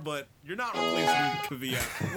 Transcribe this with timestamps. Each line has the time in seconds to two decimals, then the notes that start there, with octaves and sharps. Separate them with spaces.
0.75 E2 G#4
1.07 F#5 G#5